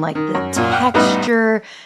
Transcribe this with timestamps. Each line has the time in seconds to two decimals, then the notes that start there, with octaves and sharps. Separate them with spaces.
0.15 D#3
0.35 F#2
0.57 F#2 A#2
0.72 F#5 G5 F6
0.94 A1 G3 B3 D#4 B4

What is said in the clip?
like the texture